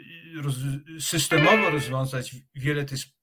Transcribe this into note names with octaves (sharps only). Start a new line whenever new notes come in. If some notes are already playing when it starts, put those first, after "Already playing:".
F4
D5
G#4
A4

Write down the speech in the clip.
roz, systemowo rozwiązać wiele tych,